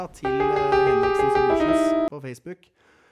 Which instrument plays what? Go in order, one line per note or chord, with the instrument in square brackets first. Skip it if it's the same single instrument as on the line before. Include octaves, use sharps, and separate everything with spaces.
[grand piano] G4
G#4
G#4
G4
G#4
G4
G#4
G4
E4
D#4
E4